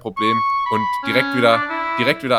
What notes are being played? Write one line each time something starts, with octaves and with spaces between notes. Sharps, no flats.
C#6
B5
C#4
D4
E4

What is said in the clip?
Problem und direkt wieder, direkt wieder